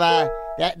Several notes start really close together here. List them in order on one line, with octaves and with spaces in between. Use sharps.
A#4 G#5 E5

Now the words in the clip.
uh, that